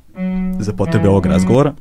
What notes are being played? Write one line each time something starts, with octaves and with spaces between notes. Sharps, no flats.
F#3
E3
F#3